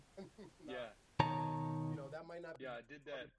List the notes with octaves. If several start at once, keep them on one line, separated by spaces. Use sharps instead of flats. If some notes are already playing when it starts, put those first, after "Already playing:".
B2 D#3 C#5 A5 A#5